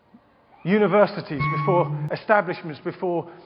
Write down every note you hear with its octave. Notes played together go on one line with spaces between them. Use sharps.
D3 D#3 C#6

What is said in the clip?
universities, before establishments, before